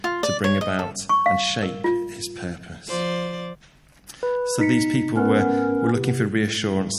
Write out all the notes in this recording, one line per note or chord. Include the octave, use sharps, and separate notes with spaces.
F4
D5
C#5
D#5
A4
C#6
F5
A#4
F4
F3 C5 D5
B4
D#4 B6 C#7
B3 C#4 A#4 B4 F#5
C3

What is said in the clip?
to bring about and shape His purpose. So these people were, were looking for reassurance.